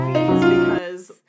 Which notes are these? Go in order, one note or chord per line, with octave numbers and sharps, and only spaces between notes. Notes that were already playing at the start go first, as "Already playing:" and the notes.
Already playing: C3
D#4
F#3 C#4
F4